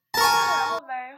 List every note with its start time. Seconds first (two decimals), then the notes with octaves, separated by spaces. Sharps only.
0.14 A5
0.17 A#4
0.21 C#6
0.24 G#5